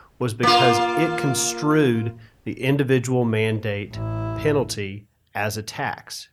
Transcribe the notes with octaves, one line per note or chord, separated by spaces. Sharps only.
A#3 F4
A1 E4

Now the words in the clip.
was because it construed the individual mandate penalty as a tax.